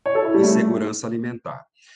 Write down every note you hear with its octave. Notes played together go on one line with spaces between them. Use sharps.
C#5
A4
E4
G3
A3